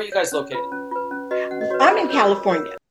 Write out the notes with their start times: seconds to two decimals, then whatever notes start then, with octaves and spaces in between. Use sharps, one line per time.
0.12 C#5
0.32 C#4
0.52 F4 B4
0.72 C#4
0.91 F4 B4
1.11 C#4
1.31 F#4 B4 D#5
1.51 C#4 F#5
1.61 D#5
1.70 F#4 B4 C#5
1.81 D#5
1.90 F4
2.10 A#4 C#5
2.30 F4
2.50 A#4 C#5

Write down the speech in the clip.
are you guys located? I'm in California.